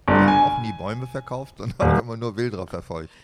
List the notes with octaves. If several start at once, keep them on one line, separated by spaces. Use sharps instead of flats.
G1
G#5
D#1